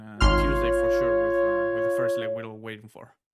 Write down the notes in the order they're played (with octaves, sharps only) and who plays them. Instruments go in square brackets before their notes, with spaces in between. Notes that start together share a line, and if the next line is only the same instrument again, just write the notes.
[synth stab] G#1 C6 F6 [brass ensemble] F4 C#5